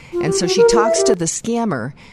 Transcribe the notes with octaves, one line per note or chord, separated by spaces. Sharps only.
F4
G4
F#4
A#4
F4
E5
G4